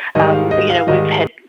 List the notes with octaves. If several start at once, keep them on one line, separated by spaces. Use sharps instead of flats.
G#2 D#3 G3 D#5
F5
D#5
F5
G#2 D#3 G3 D#5